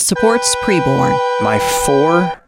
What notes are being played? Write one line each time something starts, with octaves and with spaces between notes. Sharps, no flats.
B4 G5